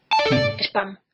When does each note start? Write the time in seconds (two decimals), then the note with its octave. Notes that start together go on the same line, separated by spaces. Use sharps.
0.13 A5
0.19 D5
0.25 A4
0.32 D5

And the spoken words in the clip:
Spam.